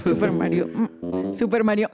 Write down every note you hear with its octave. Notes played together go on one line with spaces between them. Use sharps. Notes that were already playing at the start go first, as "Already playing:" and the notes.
E2
F2
F#2
G2